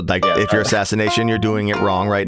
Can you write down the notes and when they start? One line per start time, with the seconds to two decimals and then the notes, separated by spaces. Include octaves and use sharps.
0.23 D5
1.07 F4
1.73 F4 A#4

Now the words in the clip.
like, Yeah, if you're assassination, you're doing it wrong right